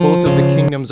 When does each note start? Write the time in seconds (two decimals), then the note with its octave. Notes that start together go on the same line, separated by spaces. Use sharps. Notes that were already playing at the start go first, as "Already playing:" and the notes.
Already playing: F3
0.26 C#3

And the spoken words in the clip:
both of the kingdoms